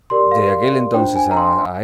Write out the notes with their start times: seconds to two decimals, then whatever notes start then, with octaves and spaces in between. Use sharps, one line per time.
0.10 G4 A#4 D5 C6
0.31 F5
0.94 D4 F4 C5 G5
1.16 G#5
1.31 A#5
1.37 C6